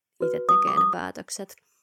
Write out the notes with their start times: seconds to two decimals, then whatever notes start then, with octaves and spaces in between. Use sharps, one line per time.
0.20 F#4 B4
0.49 D#6
0.68 D6
0.77 D#6